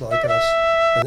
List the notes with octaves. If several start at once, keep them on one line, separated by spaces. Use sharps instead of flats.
E5
D5
E5